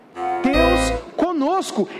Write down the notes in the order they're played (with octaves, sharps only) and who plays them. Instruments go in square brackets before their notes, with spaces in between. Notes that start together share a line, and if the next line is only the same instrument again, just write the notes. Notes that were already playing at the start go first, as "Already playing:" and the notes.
[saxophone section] F2 [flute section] F4 F#5
[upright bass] A1 [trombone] C4 [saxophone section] G4 D5 D#5 [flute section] B4 F5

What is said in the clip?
Deus conosco.